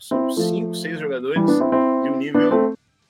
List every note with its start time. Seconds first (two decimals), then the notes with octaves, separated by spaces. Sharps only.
0.11 C4 E4
0.37 F3 A3
1.36 E3 G3
1.48 B3 D4
1.60 C4 E4
1.72 C4 E4
2.34 B3 D4
2.51 A3 C4